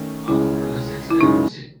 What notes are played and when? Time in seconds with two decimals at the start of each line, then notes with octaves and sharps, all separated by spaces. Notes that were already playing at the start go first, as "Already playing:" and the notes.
Already playing: D#3 A3 C#4
0.28 C#2 C#3 G#3 C#4 E4
1.10 E4
1.21 F#2 C#3 G#3 D#4